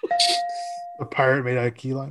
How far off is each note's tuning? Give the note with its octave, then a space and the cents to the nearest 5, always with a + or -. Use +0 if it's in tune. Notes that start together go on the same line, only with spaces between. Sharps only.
F5 +0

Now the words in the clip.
a pirate made out of key lime.